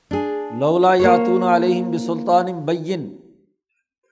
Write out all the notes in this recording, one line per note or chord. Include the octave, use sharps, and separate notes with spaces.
D4 G#4
A#3 C5 C#5